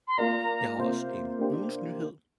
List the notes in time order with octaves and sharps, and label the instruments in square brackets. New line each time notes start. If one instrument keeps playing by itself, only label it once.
[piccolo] C6
[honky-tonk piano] A#3 F4 A#4 D5 [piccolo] A#5
[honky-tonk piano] C3 A#3 F4 C5
A#3 D4 G4 C5